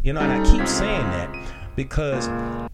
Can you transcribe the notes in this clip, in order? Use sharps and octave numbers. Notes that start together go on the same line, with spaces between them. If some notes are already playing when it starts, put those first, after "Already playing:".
G3 C#4 D#4 A4
C#2 C4 F4 G#6 B6
D#7
C#2 A#2